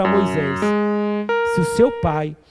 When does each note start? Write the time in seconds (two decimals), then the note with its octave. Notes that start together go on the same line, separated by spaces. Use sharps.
0.05 F#2
0.62 G#3
1.29 A#4